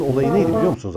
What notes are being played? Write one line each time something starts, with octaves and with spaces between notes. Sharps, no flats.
C3
A#3
E3
A3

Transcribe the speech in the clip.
olayı neydi biliyor musunuz